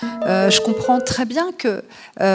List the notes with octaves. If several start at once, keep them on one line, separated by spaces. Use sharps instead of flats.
A#3
D#5
A4
B4
C5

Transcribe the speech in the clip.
Euh, je comprends très bien que